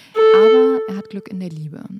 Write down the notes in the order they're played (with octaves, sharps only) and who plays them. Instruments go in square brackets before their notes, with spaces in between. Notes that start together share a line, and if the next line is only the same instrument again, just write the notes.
[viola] A4